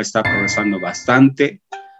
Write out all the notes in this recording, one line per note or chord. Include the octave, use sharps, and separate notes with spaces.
A6 C7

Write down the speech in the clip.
está progresando bastante.